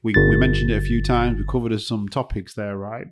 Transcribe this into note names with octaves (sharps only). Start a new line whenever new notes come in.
G1 A6